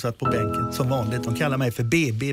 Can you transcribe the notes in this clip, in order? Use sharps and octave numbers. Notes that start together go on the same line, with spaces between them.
E2 B2 G#3 E6